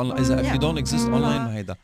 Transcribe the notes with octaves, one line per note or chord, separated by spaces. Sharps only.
C2 C3 C4
A#3
D2 C3 A#3